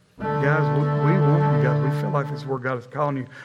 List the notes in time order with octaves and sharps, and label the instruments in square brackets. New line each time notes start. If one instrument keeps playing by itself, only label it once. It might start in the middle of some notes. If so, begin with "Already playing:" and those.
[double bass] D3 A3